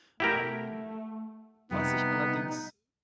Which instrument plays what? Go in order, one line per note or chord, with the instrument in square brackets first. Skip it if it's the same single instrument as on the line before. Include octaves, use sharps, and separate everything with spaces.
[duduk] A3 [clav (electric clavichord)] E4 G4 A#4 [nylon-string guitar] F#5
[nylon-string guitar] C3 G3 [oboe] B3 [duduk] D#4